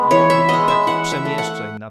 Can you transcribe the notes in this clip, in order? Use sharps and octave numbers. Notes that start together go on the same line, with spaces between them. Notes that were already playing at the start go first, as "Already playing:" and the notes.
Already playing: G#3 B3
E3 C#5
E5
G#3 B3 D#5
E5
E3 F#5
E5
A3
F#5